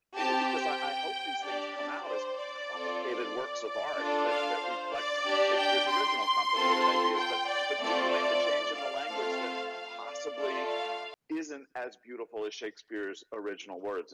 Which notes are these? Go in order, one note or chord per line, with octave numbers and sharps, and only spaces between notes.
C4 G4 A5
G5
D4 G4 D5
D5
C5
D5
C4 F4 A4
D5
D5
D4 F4 A4
F5
C5
D5
D4 G4
G5
C6
C6
C4 F4 A4
G5
D5
A3 C4 F4 A4 D5
D5
F5
A3 C4 F4 A4
F5
D5
A3 F4 A4 D5
F5